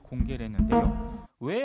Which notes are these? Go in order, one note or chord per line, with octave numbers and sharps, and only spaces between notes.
A#3
A3
A#3
A3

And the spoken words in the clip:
공개를 했는데요. 왜